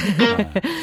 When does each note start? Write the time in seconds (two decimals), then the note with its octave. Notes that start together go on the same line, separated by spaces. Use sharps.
0.21 A#3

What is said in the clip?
아.